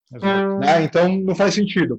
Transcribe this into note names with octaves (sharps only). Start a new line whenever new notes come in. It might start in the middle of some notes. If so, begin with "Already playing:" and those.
G3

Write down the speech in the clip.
Exato. Né? Então, não faz sentido.